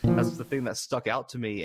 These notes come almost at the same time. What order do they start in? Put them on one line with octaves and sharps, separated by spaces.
A#2 F3 E3